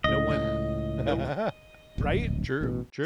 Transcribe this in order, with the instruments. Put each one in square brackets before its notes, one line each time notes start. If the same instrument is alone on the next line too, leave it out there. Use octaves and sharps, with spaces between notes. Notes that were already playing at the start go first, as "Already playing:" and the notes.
[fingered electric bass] C#2 A2 [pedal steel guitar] D#5
[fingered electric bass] D1 A#1
A1 B2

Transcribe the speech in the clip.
No one, right? true, true.